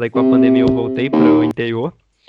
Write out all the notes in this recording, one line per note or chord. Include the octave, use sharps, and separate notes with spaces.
C3
D#2